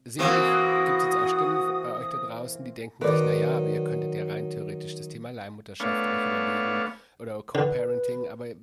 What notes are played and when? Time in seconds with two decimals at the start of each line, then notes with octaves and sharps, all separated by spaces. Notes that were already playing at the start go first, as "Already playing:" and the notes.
0.19 E3 A#3 C4 F#4 D#6
3.01 D#3 F#3 B4 D5
5.80 A3 B3 D4 C#5 F5
7.55 D3 B4